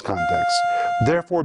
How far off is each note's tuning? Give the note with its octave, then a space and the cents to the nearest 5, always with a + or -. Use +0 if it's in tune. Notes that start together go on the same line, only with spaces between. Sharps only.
F5 +10